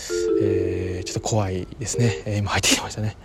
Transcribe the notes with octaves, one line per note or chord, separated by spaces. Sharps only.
F4 A4
A4
E4 G4
G4
F4 A4
G4 A#4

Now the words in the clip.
えー、ちょっと怖いですね、えー、今入ってきましたね。